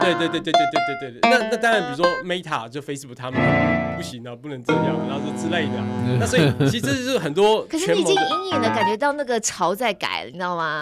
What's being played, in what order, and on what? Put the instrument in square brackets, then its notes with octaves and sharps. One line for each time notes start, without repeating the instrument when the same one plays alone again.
[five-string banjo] F4
F5
F5
A#3
A3
B3
C5
[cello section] F2 A#2 D3 E5
[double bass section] G#2 [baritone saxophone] B2 [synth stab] E3 D#4 A#4
[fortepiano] G5
D#6
G#2
A2
A#5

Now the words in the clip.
对对对对对对对对对。那那当然，比如说 Meta 就 Facebook 他们，他们都不行啊，不能这样，然后是之类的。那所以其实这是很多。可是你已经隐隐的感觉到那个潮在改了，你知道吗？